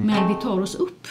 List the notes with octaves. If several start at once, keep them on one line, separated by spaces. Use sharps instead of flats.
G#3 A3 C4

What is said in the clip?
men vi tar oss upp.